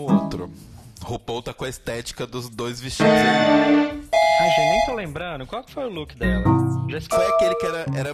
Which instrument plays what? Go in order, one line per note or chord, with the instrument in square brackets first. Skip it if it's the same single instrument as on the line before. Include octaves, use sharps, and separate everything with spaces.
[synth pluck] D#3 E3 G3 G#3 C#4
[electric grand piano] D#3 A3 D#5 [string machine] F#5 A6
[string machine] D4
[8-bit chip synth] E5 F5 G#5
[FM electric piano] A#1 F#3 A#6
G#2 C3 E3
A#4 E5 D6
C#3